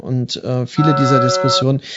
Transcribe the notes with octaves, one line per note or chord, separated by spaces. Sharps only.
F#3 E6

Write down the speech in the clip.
Und äh, viele dieser Diskussionen,